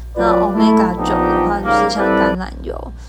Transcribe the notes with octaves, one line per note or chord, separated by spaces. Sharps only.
F#3 F4 B4 D5
A3 E4
A#2 F3 B3 D4 D#4 G4
G#2 C#3 G3 A#3
G3 C4 E4 A4 B4 D5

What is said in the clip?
那 Omega 九的话，就是像橄榄油